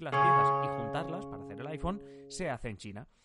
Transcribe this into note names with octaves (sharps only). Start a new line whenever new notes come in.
C#3 C#4 C#5